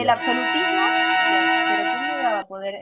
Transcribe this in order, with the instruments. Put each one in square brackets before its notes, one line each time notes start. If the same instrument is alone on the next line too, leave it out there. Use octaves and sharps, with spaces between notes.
[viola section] E4 A#5 [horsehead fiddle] F#5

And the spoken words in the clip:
Del absolutismo, pero ¿quién le daba poder?